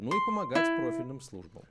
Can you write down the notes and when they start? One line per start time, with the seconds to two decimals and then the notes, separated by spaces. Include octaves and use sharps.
0.11 C6
0.55 E4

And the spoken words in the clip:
Ну и помогать профильным службам.